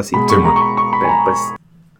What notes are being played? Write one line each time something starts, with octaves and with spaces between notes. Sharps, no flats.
B2 G#3 B5
C#6
A#5
C#6
B5
C#6
B5
G#5
A#5